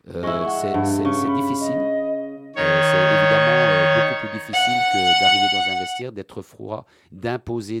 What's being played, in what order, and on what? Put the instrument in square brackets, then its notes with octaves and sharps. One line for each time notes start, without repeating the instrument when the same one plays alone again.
[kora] G#3 E4 [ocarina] C#6
[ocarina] F#5
[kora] G2
[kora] C#3 [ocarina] C#6
[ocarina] B5
D#5
[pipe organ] D#3 C#5
[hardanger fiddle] F#5